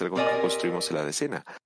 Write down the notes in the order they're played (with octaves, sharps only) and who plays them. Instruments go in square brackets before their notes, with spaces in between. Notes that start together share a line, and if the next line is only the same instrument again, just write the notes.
[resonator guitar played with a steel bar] C4 G4 A#4 D5 D#5 G#5